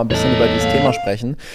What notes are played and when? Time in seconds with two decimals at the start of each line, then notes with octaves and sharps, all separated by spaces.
0.11 E2 A2 D#4 A4 C#5 A5
0.60 F5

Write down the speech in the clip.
ein bisschen über dieses Thema sprechen,